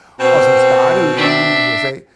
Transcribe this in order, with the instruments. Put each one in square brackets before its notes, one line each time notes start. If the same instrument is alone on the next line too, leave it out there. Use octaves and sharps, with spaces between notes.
[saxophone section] B2 C4
[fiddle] D4 E5